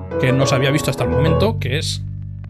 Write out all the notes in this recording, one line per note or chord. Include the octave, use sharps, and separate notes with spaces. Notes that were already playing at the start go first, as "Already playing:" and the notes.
Already playing: F#2
E3 B4
D5
C#3 C#5
E2
E2 B4
B4
G#3 C#5